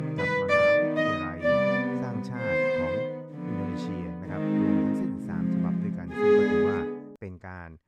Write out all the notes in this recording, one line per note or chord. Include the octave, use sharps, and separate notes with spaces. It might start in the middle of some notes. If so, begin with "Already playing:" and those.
Already playing: C3 D#3 G3
B4
D#3 B3 D5
D#5
C3 G3 B3 D5
D#3 B3 C5
D3 F3 B3
D#3 G#3 C4
C3 F3 G#3
D3 G#3 B3 G#4